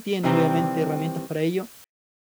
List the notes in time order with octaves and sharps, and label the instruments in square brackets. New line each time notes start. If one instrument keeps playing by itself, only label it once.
[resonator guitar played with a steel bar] C3 D#3 E3 G3 C4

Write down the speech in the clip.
tiene obviamente herramientas para ello,